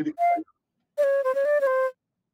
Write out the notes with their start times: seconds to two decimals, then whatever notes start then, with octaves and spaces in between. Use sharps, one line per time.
0.19 F5
0.98 D5
1.03 C#5
1.24 C5
1.35 C#5
1.45 D5
1.61 C#5
1.67 C5